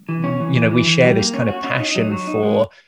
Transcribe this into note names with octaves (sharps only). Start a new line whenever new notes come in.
E3
C#4
E3
E3
E3
E3
G3
A#3
C#4
F#4
C#4
D#4
F#3
F#3
D#4
G#3